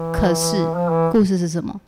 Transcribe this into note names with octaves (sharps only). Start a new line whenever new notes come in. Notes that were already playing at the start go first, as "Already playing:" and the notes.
Already playing: E3
F3
E3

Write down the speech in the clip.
可是故事是什么？